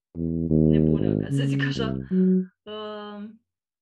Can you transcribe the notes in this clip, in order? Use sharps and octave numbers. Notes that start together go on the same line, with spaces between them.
E2
D#2
G#1
C#3
C2
F#3